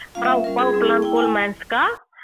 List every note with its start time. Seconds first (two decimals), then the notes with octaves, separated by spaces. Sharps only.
0.15 G3 A#3 C#4 F4 F5
0.25 E5
0.44 G3 C#4 F4 A#4
0.59 G#4
0.73 G3 C4 E4
1.02 A#3 E4 G5
1.16 G#5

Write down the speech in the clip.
पावर प्लान कोल माइंस का